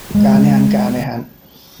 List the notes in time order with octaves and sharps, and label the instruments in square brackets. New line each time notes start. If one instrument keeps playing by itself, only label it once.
[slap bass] G#3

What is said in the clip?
keanehan-keanehan.